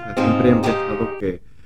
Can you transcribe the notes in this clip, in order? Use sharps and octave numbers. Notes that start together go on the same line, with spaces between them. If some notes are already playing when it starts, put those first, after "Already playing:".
Already playing: F4
G#2 F3 G#3 C4 D#4
G#2 F3 G#3 C4 D#4 G4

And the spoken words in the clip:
O sea, siempre han pensado que,